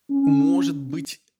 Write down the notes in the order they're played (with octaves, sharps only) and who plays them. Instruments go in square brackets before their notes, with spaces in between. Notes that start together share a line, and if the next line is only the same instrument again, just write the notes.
[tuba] C#4